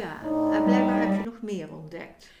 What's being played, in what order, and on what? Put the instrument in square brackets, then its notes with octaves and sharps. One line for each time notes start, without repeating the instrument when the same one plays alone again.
[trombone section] A2 D4 D#4
[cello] G3